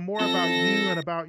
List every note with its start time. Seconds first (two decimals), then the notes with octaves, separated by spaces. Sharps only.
0.20 F2 A4 A#6